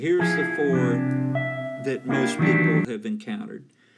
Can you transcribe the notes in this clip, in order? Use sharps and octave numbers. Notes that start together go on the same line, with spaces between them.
F3 E4 G#4
C3 D4
E5
A#3 D4 E4 F#4 G4
D#3 E3 F#3 G3 D4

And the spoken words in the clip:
Here's the four that most people have encountered.